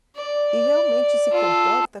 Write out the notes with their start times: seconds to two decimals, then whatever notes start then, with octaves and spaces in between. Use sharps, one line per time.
0.15 D5
1.31 F4 A4